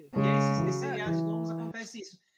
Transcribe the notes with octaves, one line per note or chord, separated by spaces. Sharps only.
C#3 G#3
E3
F#3
E3